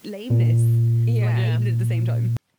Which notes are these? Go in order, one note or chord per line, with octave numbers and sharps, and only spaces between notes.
A#2